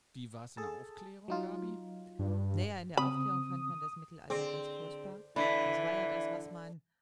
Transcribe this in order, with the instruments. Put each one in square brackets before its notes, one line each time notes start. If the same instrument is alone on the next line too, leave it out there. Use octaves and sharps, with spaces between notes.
[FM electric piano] G#4 A4 A5
F#3 D#4 F4
[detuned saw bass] G2
[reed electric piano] C#3 C4 [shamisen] B5 [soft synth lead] D#6
[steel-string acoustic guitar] D3 [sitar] C4 [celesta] G#4
[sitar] D3 [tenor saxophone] E3 [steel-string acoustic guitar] D4 [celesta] B5 B6